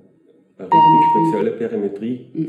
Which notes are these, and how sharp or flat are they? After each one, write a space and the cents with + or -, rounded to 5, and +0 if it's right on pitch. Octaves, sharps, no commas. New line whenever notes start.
A#5 +10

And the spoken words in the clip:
eine, eine richtig spezielle Perimetrie mhm.